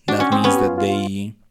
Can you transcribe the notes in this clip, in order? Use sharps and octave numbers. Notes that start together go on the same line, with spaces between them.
D4 F#4
C#4 F#4
C4 G4
G#4
B3 C#4 G4
F#4
F4
F4
F4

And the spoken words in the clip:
That means that they